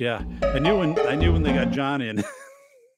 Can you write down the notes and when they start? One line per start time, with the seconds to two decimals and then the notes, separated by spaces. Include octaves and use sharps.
0.20 A#1
0.42 G#1 C#5 D#5 D#6
0.65 D#5 E5 G#5 C#6
0.96 G#4 A4 D5 F#5 D#6
1.20 A1 E2
1.46 F3 A#3 C4 C5